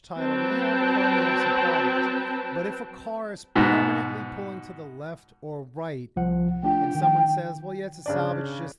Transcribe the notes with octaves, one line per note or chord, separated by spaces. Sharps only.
F#3 C4 B4 G5 A5
G#2 B2
C2 F3 F#5
A3 D4 F4 G5
D#3
C#3 D4 D5